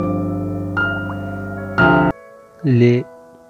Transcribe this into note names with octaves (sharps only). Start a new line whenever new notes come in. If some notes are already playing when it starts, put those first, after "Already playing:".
Already playing: G1 G2 F3 C4 D6
F6
D2 C3 F3 F6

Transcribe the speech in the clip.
Le